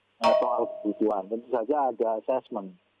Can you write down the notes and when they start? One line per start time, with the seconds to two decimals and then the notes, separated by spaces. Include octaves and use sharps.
0.24 D#5 E5 G5 A#5 C#6